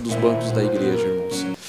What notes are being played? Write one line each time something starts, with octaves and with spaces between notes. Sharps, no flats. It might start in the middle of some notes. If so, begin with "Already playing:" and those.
A#2 D#3 C4 E4 E5
A#2 F#4 C5
B3 C4 G4 C5
A#4
F#3 C#4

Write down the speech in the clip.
dos bancos da igreja, irmãos.